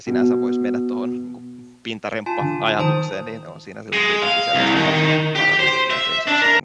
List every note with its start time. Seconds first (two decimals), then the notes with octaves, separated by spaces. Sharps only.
0.07 B2
2.26 F4 G#5 A5
2.41 D3
2.79 D#3 C5 A5 D#6
3.93 G#3
4.22 F5
4.53 C2
4.77 D#3
5.35 G4
5.59 C5
5.90 E5
6.27 D4
6.41 A#4